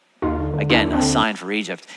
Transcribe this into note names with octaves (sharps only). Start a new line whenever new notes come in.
D#2 D#4 F4
D3
D3
D#2 D4 E4
D#2
C4 D4
D3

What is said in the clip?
Again, a sign for Egypt.